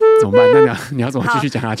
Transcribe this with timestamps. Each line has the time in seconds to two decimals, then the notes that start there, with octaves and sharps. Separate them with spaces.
0.01 A4
0.32 B4
0.53 A4